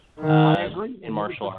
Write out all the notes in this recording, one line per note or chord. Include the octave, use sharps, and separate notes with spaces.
D#3